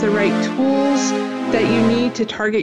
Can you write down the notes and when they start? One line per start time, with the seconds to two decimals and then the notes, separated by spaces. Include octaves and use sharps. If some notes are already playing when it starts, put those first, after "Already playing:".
Already playing: F3 A3 D4
0.55 G#3 C4 G#4
1.29 B2 G#3 C4 E4